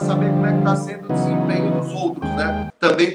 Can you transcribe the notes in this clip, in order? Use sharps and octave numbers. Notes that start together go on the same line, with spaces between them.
D3 F3 G3
C#3 E3 F#3 B3 D#4
D#2 G#3 G5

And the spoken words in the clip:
saber como é que está sendo o desempenho dos outros, né? Também